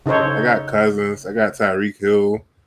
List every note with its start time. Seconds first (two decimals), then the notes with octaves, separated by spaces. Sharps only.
0.06 C#3 D#4 A4 C5 C#5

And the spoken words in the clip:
I got Cousins. I got Tyreek Hill.